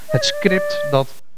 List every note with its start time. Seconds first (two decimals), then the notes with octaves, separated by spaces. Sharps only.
0.09 D#5
0.21 C#5
0.33 D5
0.47 D5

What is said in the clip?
het script dat